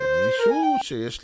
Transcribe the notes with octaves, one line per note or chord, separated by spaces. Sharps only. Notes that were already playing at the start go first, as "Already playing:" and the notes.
Already playing: C5
A#4
G#5
G5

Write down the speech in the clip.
מישהו שיש